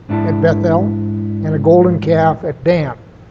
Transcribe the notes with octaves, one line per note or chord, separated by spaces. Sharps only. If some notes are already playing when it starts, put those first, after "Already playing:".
G#2 D4 E4 A5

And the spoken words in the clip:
at Bethel and a golden calf at Dan.